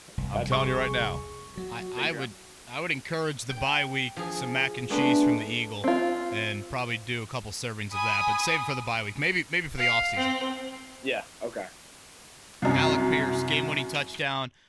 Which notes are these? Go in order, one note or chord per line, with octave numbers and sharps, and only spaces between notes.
F1 C2
G#4 C#6
F#3 F#4
G5
F3 G#4
G#3 A3 B3 D4
C4 F4
G#5 B5 D#6
F5
C4
C2 F#2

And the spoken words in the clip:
I'm That's telling you right now. I, I Figure out. would I would encourage the bye week some mac and cheese from the Eagle and probably do a couple servings of that, but save it for the bye week. Maybe maybe for the off season. Yeah. Okay. Alec Pierce, game winning touchdown